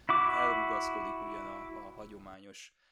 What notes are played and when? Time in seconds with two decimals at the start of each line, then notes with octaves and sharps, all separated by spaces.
0.09 E4 F#4 D6